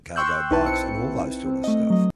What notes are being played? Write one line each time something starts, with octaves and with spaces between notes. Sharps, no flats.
G5 C6 C#6 E6 F#6 G6
B1 D#4 E4 B4 A5
C4 C#7
C4
A3 D#5
F#3 D#5